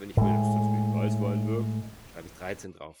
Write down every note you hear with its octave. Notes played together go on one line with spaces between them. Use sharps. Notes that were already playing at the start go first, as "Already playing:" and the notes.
A2 G#3